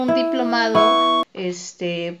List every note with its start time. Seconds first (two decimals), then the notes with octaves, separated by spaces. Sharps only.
0.08 E4
0.75 B3 E4 C#6